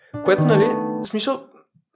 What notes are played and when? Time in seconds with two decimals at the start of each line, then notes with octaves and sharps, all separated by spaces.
0.14 D4
0.26 B3
0.37 D#3
0.49 A3
0.61 B3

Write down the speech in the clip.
Което, нали, в смисъл,